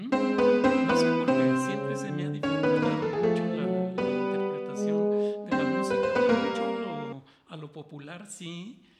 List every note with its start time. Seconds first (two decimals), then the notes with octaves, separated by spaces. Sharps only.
0.12 G#3 C4 C5
0.38 B3 B4
0.64 C4 C5
0.89 E3 B3 B4
1.28 C3 C4 C5
1.67 C#3
2.05 D3
2.43 D#3 C#4 C#5
2.63 B3 B4
2.77 B4
2.82 A#3 A#4
3.02 A4
3.13 G#4
3.21 F3 A3 A4
3.60 F#3
3.97 G3 B3 B4
4.75 G#3
5.51 G3 C4 C5
5.90 B4
6.03 C5
6.15 B3 B4
6.29 G3 A#3 A#4